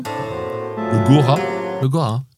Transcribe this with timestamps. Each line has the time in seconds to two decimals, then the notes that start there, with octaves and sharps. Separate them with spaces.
0.05 A2 C4 D4 A5
0.30 A#3 C4 F#4 C5
0.77 F#3 A3 F4 G#4 E5 A5
1.36 F#2 F#3 A#3 C4 F4 G4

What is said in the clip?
Mm le gora. Le gora.